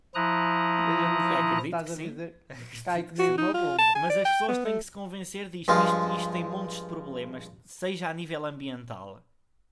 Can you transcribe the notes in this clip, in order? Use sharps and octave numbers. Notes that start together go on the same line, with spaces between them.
F3 E4 A#5 D#6 F#6
F#4
D#4
F4
A5
G#5
D5
G5
B3
A3
G2 F3 G#3 F4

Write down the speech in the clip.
Tens a noção que estás a dizer cai que nem uma bomba. Mas as pessoas têm que se convencer disto. Isto, isto tem montes de problemas, seja a nível ambiental,